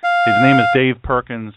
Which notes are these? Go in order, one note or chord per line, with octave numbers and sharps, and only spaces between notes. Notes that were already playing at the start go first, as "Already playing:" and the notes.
F5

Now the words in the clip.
his name is Dave Perkins.